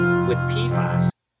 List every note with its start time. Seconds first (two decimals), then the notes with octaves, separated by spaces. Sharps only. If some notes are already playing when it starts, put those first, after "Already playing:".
Already playing: F1 F2 C3 F4
0.71 F2 C3 F3